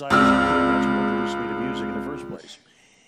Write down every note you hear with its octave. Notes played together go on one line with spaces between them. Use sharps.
C#2 C4 D5 E6 F6